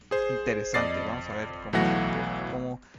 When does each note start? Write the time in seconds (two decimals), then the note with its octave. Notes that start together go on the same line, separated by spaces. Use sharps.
0.11 G#4 C5
0.74 F2 D5 D#5 A6 C7
1.73 B1 E3 F#3 A3 F#5 A#6